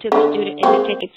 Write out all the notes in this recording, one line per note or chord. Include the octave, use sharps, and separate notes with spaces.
D3
G#3 A#3 C4